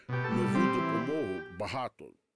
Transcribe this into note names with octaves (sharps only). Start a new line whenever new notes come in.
B2 G4
A4
G3
C4 G4
E3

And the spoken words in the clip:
нову допомогу багато.